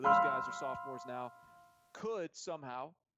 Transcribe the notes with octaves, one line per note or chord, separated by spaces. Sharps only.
F5 B5 C6 E6 F6